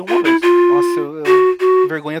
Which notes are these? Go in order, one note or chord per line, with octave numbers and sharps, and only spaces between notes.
F4
E4
F4
F#4
F#4